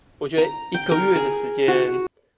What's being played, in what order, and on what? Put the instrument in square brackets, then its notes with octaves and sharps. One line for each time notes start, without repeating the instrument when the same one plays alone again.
[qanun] A#5
G5
A#4
G#4
F#4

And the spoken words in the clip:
我觉得一个月的时间